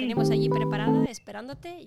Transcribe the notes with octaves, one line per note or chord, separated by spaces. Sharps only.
D#3 A3 C4 G4
B4
D#3 A3 C4 A4